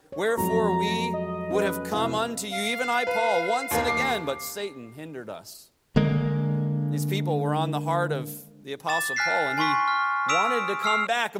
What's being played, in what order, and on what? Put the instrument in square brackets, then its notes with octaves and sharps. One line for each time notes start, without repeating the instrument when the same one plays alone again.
[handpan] C#5
[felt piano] F2 F3 [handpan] F#3 G#3 F#4 [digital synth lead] A#5
[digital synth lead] D#5
[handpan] C#4 B4
[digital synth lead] C3 [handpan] E4 E5 F5
[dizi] F5
[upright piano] B4
D#2 A#3
D6 C7
[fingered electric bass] D3 G#3 A#3
[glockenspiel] D6 A6 E7
G#5 F6 F#6 B6 C7
G#5 C6 C#6 B6
F6
D#6 E6 B6 D7 E7 F7
E6 F6 C7 F7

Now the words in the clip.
Wherefore we would have come unto you, even I, Paul, once and again, but Satan hindered us. These people were on the heart of the Apostle Paul, and he wanted to come back.